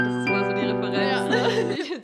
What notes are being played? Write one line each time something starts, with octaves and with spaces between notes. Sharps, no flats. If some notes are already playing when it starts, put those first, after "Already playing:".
Already playing: B2 G6
G3 B3 D7
B2
G3 B3
B2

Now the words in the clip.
das ist mal so die Referenz. Ja. Ne?